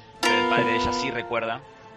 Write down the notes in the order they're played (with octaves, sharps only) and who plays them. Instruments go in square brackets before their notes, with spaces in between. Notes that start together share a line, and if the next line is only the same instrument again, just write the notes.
[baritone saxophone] B3 [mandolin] F4 A#4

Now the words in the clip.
pero el padre de ella sí recuerda